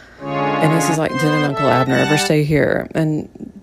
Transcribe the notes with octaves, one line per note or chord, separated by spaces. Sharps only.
D3 G#3 C#4 F4 G#4 C#5
B3 C5 C6
A4 E5
G3 F#5 A5 A#6